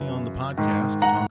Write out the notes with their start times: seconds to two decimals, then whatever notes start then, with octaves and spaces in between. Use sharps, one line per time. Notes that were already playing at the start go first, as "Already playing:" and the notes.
Already playing: F#2 C#3 E3
0.57 G#2 D#3
1.02 F#5 A#5